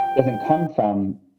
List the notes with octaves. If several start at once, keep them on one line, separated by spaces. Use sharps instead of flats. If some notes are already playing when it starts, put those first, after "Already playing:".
Already playing: G5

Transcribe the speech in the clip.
doesn't come from